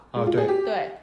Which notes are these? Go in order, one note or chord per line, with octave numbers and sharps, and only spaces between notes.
G#3
F4
G#4
G4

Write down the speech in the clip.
哦，对，对。